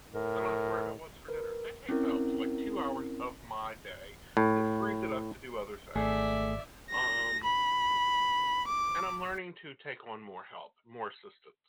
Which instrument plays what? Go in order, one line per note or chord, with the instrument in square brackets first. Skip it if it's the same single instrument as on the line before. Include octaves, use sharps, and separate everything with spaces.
[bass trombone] A2 [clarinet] A#4
[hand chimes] A#4 B4
C4 C#4 E4 A#4
[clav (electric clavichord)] A2
[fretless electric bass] G#1 [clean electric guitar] A3 G#4 [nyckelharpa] D5 E5
[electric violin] A#6
B5
D6